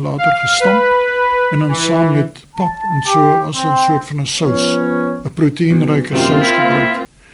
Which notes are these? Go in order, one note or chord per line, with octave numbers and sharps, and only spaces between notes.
F5
B4
E3
A5
G4
C4
F3 B3 C#4 C#5
B1
F#2 C3 D#3 A#3 C4 F4
E4